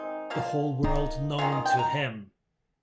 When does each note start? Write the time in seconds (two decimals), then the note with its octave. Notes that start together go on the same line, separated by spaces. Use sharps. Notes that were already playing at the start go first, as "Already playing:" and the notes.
Already playing: D#3 G#3 C4 D#4
0.30 F3 A#3 F4 F5
0.84 D#3 A#3 D#4
1.38 D#3 G#3 C#4 F4 F5
1.52 D#5
1.66 G5
1.79 A#5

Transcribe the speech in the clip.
the whole world known to him.